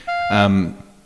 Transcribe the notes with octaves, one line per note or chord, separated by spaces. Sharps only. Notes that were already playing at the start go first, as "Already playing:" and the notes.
F5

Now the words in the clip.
Um,